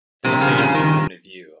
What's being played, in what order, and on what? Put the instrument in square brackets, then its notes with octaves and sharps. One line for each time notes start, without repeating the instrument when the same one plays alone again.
[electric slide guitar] G2 F3 C4 G4 A#4 [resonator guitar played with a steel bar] C3
[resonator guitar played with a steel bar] C#3
C#3
D#3